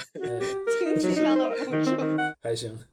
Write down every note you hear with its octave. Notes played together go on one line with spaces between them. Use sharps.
F#4
G4
A#4
D#4
F#3
D#4
C5
A#4
D#3
C4
D#3
F#5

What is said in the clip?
哎，经济上的补助。还行。